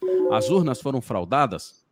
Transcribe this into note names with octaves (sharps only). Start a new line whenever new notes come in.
F#4
C#5
F#4
D#4
C5